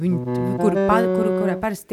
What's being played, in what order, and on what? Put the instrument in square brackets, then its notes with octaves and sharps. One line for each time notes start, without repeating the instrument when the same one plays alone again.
[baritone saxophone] B2
B2
F3
G3
F#3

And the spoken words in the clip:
viņu kur, kur, kurā parasti